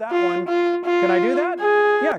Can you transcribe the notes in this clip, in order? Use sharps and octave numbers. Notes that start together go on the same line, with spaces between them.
F4
F4
F4
G#4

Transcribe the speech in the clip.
that one. Can I do that? Yeah,